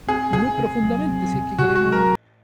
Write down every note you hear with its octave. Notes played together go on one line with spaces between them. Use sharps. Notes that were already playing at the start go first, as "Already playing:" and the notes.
C4 G#4
C3 G#4
C3
F#3
C4
C3
C3 F#4
F#4
F#3
A#4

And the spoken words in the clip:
muy profundamente si es que queremos